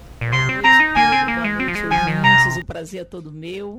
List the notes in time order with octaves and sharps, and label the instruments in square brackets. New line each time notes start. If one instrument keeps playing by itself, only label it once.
[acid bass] A#2
[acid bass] C3 [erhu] C6
[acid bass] C4
[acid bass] C4 [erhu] A#5
[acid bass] D#4
[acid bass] A#3 [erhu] G#5
[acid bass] C4
A#3
G#3
C4
F3
G#3
[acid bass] F3 [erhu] G#5
[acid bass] D#3
[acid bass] C3 [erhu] A#5